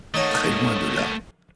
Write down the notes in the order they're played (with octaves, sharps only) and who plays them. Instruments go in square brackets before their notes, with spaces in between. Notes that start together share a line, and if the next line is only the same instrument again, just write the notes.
[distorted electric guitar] A3 A#3 [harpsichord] D#4 C#5 F#5